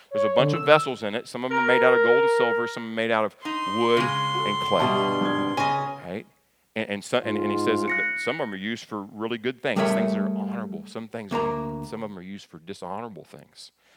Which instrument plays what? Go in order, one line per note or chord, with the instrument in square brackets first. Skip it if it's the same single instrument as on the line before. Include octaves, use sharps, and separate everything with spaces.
[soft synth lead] C#5
D3
E6
[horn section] A#4
[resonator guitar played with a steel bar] D#4 [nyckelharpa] C6
[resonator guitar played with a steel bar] C#3 G#3 [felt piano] F5
[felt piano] F#4 A4
[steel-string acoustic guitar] G2 B2 D3 [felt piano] G3 E5 A5
[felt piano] G#1 G#6
[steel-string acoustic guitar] C#3 [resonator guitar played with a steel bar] D#5 G#5
[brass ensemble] G#2 F4
[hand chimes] F#6 A#6 C#7
[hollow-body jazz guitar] G3 A3 G#4 A#4 C#5 E5
D2 A#3 A#4 A#5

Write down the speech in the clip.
There's a bunch of vessels in it. Some of them are made out of gold and silver. Some are made out of wood and clay. Right? And, and, so, and, and he says that some of them are used for really good things, things that are honorable. Some things are, some of them are used for dishonorable things.